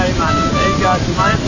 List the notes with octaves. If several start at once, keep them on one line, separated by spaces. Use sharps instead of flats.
E5
D5
D5
E5